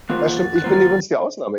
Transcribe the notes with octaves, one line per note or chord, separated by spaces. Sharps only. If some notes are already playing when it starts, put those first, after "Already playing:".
D#3 A#3 F4 C5 F#6
F#2 A6
F#6
D#3 A#3 F4 C5
A6